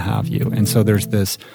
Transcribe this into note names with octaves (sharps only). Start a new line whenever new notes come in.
C3
E3
B2
A3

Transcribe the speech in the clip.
have you. And so there's this